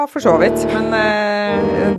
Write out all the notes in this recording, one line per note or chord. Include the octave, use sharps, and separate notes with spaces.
D#2 A#2 A3
E2 G2 D#3 A#3 A#4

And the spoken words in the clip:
for så vidt. Men uh,